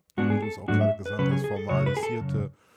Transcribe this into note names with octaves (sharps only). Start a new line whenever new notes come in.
G#2 G#3 B3 D4 F#4
G#4
A4
G#2 F#3 A3 D4 F#4
E5
B4
C#3 F#3 C#4 B4
G#4
G#4
A4
F#2 C#3 F#3 C#5
B4
G#4
A4
F#2 C#3